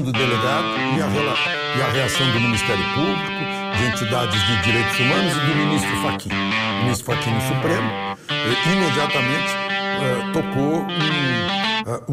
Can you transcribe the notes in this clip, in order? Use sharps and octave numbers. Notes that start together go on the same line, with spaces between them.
A2
C3
G2
A2
D3
F3
D3
D3
F3
G3
G3
A3
G3
F3
G3
G3
G3
F3
D3
G2
G2
G2
A2
G2
D3
C3
A2
G2
D3
G3
G3
G3
F3
G3
F3
G3
A3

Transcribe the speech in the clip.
do delegado e a, e a reação do Ministério Público, de entidades de direitos humanos e do ministro Faquim. O ministro Faquim no Supremo, imediatamente uh, tocou um, uh,